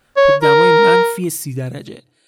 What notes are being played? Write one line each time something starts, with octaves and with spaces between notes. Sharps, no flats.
C#5
A#4